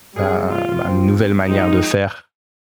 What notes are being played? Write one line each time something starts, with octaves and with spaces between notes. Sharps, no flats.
G3 C4 G#4
F4
F3 C4
F3 G#3 C4 D#4